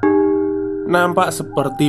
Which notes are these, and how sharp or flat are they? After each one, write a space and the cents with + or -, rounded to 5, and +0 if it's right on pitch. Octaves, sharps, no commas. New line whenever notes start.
D#4 -10 G4 +20